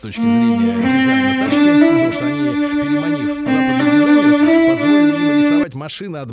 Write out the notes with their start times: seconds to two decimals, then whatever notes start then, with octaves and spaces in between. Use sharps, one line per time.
0.16 A#3
0.82 C4
1.48 D4
1.81 E4
2.14 D4
3.47 C4
3.80 D4
4.45 E4
4.79 D4
5.12 D4